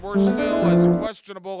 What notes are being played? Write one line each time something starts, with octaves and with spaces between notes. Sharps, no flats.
G3 A3
B3
D4
E4
F3 F4
F4